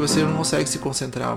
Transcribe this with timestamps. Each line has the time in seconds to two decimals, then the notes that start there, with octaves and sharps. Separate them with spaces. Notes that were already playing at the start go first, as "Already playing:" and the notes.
Already playing: A#2 A#3
0.09 G2 C3 D#3 G3 C4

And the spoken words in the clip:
você não consegue se concentrar